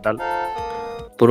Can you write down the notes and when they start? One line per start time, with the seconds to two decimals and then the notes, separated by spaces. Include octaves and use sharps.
0.19 F3 D#4 A4 F5
0.55 A#3 D#6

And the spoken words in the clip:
tal? Por